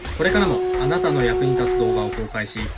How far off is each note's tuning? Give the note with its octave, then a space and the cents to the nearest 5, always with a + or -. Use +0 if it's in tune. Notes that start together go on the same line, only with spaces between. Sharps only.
F#4 -15